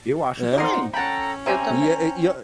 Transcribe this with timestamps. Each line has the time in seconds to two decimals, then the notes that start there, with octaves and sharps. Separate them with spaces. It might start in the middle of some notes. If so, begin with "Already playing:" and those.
0.58 C4 D#4 A#4 D5 D#5 F#5 C6
0.94 C#4 A4 F#5 G5 A#5 B5
1.46 C4 G4 C5 E5 G#5 A#5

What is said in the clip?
Eu acho É? também. Eu também. E, é- e,